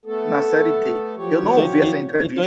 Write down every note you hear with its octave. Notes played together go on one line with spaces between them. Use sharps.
A3 B3 A4
F3 F#3 G4 C#5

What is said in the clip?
na série D. Eu não Então ouvi ele- essa entrevista.